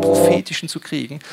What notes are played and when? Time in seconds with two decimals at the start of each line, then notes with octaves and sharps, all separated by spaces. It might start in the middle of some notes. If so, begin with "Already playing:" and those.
Already playing: G2 E3
0.12 F3